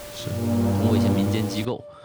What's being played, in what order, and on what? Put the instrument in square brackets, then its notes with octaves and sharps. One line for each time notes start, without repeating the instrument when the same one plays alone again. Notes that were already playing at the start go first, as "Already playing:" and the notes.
[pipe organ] G2 A#2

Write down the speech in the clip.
是通过一些民间机构，